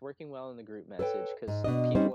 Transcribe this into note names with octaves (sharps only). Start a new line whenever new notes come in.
A4 B4 C#5 G5
G#2
B2 D4 D#5
G3 C4 C#4 D#4 C5